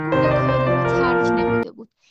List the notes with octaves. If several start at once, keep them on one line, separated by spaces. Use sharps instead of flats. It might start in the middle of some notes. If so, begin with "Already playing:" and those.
Already playing: D#3
C3 C5
D#5
D5
C3
C5
F3 D5
A#4
F3
A#4
A#2
A#4
A#2